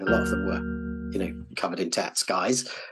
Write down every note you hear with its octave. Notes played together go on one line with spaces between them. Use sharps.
D2 F#3 A#3 F6 G6